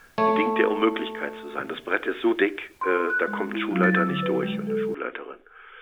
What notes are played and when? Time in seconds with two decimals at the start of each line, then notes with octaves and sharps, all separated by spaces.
0.18 A3 C#5
2.81 C6
3.10 F#6
3.27 G#3
3.54 E4
3.71 F#3
3.84 A6
3.96 E6
4.09 D3
4.22 B4
4.43 G#3
4.67 A4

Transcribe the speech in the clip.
ein Ding der Unmöglichkeit zu sein. Das Brett ist so dick, äh, da kommt ein Schulleiter nicht durch und eine Schulleiterin.